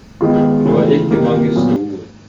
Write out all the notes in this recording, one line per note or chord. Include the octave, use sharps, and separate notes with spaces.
D#3 G#3 B3 F4
C#3 E3 A3
C3 D#3 G3 A#3
A#2 F#3 B3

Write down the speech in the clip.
For det var ikke mange store,